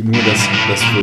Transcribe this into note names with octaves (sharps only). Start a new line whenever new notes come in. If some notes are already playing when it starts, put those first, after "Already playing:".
G2
A2
G2
A2
A#2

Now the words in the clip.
nur, dass das für